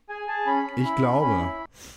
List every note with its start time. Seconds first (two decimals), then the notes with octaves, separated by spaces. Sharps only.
0.09 G#4 G#5
0.28 G#4 A5
0.47 C#4 B5
0.65 C#4
0.84 E4
1.03 C#4
1.21 C#4 B5
1.40 E4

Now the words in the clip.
ich glaube,